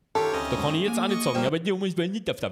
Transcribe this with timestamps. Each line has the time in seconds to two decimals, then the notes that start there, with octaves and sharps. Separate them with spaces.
0.15 D#3 F4 G4 A4 C#5
0.33 D2 C4 C#4 D#5
0.58 A3 E4 F#4
0.88 A#3 G#5
1.08 D#5 C#6
1.35 F3 G3 A#3 C5 G5 F6